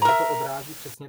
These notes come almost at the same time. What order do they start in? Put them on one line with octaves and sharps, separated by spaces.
A#5 A#4 E5